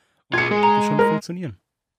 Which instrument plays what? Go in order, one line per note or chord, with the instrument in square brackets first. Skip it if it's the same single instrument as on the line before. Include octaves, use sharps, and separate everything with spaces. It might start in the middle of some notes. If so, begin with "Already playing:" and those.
[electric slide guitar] F4 G#4 [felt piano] G#6 C#7
[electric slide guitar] G#3 [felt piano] G#4
[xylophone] A#5
[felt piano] A#4